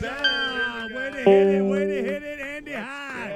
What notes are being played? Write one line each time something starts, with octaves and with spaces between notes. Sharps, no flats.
G6
G3